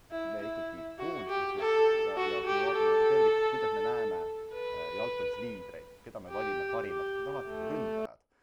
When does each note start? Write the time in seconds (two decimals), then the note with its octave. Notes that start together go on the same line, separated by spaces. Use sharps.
0.11 E4
0.39 E4
0.99 F#4
1.29 G4
1.58 A4
2.17 F#4
2.46 G4
2.75 A4
4.53 B4
6.30 G4
6.89 G4
7.47 A3